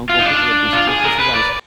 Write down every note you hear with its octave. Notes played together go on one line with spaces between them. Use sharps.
F4
D#4
D4
F4
G#4
A#4
B4
D5